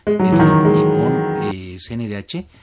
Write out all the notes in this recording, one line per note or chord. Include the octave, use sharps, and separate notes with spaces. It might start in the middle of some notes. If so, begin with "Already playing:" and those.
G#3
F#3
E3
D#3
E3
G#3